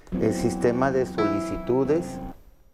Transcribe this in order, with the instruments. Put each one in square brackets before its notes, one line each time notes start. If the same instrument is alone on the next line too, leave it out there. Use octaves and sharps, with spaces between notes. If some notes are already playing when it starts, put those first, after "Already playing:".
[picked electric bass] E2 B3 [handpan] F#3 C4 E4
[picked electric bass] E3 [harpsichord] E4
[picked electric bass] C2 F#2 [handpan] C4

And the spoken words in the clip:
el sistema de solicitudes